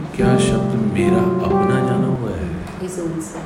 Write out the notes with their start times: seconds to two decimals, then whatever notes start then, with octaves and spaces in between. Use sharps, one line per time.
0.20 C3 F3 G3 A3 G4
0.98 F4
1.07 F#3 F#4
1.50 G3 G4
1.95 C#3 F3 G#3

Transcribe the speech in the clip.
क्या शब्द मेरा अपना जाना हुआ है.